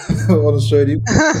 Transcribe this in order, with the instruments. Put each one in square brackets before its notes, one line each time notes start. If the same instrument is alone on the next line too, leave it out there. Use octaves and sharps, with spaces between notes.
[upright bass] E2 A2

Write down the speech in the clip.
Onu söyleyeyim.